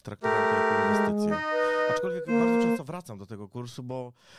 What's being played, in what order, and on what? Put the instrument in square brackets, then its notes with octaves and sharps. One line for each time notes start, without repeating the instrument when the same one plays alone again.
[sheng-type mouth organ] A3 G4 A#4
[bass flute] G#3
[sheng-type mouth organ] D#4 D#5
[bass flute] B4
[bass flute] A#3 [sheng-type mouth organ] C5